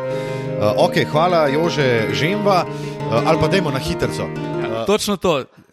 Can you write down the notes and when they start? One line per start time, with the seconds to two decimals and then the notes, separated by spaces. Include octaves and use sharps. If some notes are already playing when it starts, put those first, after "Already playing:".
Already playing: C3 C4 A#4 C5
0.10 D#3 G#3 G#4
0.27 C3
0.44 D#3 G#3
0.62 D#3
0.79 A#3
0.95 D#3 A#4
1.12 A#3 C5
1.29 D#3 A#4
1.46 A#3 G#4
1.64 D#3 G#4
1.81 A#3 G#4
1.98 D3 A#4
2.09 G4
2.15 G#3
2.21 D#4
2.32 D3
2.49 G#3
2.66 D3
2.83 G#3
3.00 D3 D4
3.17 G#3 D4
3.34 D#3 D#4
3.51 A#3 D4
3.68 D#3 D#4
3.85 A#3 F4
4.02 D#3 G4
4.19 A#3
4.36 D#3 D4
4.44 D#4
4.53 A#3 F4
4.62 G4